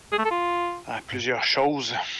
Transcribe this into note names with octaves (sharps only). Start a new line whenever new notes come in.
G#4
A3
A4
F4